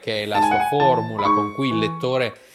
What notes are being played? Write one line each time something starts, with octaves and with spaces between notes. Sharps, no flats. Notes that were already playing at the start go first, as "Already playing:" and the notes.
G#2 A5
G#5
F#5
G#5
E3 A5
B5
G#2 C#6
E3